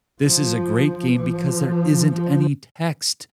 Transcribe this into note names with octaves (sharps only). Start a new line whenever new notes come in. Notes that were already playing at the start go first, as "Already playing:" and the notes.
F3
F3
F3